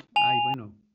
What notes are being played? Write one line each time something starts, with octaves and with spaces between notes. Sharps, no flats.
G#5 F7